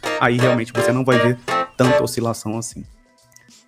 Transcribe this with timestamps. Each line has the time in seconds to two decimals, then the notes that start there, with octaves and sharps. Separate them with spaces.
0.03 F3 A#3 D#4
0.39 A2 G3 A#3 D#4
0.75 D3 G3 A#3 F4
1.12 A#3 D#4 A#4 D5
1.48 F3 A3 C4
1.84 D3 F3 A3 D4